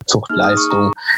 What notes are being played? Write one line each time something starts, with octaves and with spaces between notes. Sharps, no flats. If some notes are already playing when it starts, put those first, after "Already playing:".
A#3 D#4 G#4 F6
D#6
C#6
A#5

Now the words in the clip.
Zuchtleistung